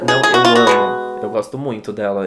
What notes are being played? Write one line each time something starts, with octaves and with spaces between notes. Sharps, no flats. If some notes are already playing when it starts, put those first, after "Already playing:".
Already playing: C#3 F3
G#4
G#4
F#4
F4
F#4
B2 G#3 B3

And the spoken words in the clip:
Não, eu amo. Eu gosto muito dela.